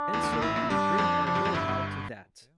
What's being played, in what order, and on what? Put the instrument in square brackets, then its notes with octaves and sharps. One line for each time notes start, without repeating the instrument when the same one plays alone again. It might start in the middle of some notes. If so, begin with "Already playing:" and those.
Already playing: [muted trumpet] D4
[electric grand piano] E2 E3
D2 D3
A#1 A#2
[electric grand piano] A1 A2 [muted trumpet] E4
[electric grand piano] A#1 A#2
[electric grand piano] G2 G3 [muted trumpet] D4
[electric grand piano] F2 F3
[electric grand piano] F2 F3 [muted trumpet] D4
[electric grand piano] G2 G3
F2 F3
[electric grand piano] G1 G2 [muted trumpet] E4
[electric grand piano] G1 G2